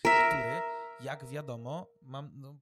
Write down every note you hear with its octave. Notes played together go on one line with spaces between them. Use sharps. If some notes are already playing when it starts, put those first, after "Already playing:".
A#4 E5